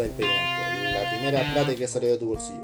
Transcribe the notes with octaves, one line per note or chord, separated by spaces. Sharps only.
F4
D3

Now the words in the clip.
del pedimento. La primera plata que salió de tu bolsillo.